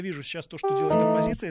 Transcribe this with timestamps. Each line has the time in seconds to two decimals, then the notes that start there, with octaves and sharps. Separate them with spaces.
0.64 G4
0.90 E3 A3 D#4